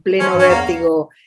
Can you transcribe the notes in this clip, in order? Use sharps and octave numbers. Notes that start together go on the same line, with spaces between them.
F3 C#4
G2 C#4
E2 A#3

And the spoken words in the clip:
pleno vértigo